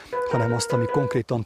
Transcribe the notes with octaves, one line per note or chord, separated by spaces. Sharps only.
B4
A#4
A#4
B4
B4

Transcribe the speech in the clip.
hanem azt, ami konkrétan